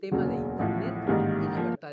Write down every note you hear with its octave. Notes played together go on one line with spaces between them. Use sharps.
E1 D2 C#3 F#3 A#3
A1 A2 F3
A1 G#2 D#3 G3 A#3
F3 A#3